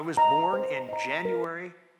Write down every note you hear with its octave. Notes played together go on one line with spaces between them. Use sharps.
D#5 A#5
C5
D#5 A#5
A#4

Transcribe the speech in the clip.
was born in January